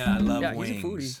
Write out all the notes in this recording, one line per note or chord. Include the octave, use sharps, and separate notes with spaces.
G3
C#4
G#3
C#4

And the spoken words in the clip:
I love Yeah, he's a wings.